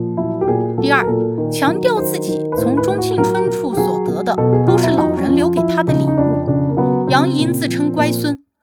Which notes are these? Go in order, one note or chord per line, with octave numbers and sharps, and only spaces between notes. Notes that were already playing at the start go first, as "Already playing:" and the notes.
Already playing: A#2 F3
F#3 E4
G4
A#2 G#4
F#3 A4
A#4
A#2 A4
D#3
F#3
D#3 C5
D#3
B4
A2 C5
B4
A2
F#4
F#3 A#4
F#3
G4
F#3 G#4
F#3
B2 A4
G#4
F#3 F4
E4
F2 D#4
C#4
F3
F4
F3 E4
C#3 D#4
D#4
F2 D4
C#3 D4
A#3
F#3 B3
C#3 C4
A#2
F3
A#2